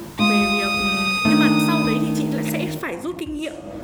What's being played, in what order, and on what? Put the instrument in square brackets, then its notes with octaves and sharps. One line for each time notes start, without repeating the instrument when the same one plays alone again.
[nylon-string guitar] G#3 F4 [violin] D#6
[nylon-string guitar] D#3 D4 [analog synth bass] A3